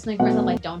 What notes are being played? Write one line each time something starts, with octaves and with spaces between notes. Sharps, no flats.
B2 F#3 A3 F#5